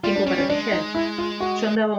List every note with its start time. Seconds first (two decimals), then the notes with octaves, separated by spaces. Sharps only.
0.03 G3 F4
0.15 D4
0.26 G3 C#4
0.38 C#4
0.49 G#3 D4
0.72 D#4
0.94 E4
1.18 F4
1.40 F#4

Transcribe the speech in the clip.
tiempo para tejer. Yo andaba